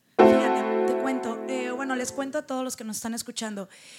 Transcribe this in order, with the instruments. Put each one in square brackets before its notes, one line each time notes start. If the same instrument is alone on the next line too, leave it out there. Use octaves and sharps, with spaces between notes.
[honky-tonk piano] A3 C4 E4 F#4 A4